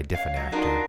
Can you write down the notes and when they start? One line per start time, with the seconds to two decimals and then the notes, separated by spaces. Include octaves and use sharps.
0.14 C#5 F5
0.36 F#3
0.52 D4 D#4 F4 F#4 A#4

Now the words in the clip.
a different actor,